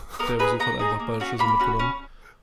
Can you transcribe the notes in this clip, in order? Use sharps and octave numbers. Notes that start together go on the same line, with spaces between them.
B3 A#4
D#4 G#4 B4
B3 A#5
D#4 G#4
A#3
C#4 F#4
A#3 B5
C#4 F#4
C#4